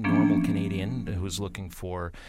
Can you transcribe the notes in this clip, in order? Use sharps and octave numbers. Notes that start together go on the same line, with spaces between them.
E3 F3 A#3 B3 C#4 D4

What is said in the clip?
normal Canadian who's looking for